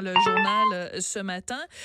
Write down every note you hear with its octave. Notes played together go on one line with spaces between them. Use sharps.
A#5
A4
A5
C6